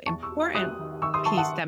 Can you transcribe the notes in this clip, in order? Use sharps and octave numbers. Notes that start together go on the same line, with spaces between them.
E2 A5 C#6
C#6 E6
F#3
F#3 D#6 F#6
D#3
D#3 C#6 E6
C6 D#6
D#3 A5 C#6
F#5 A5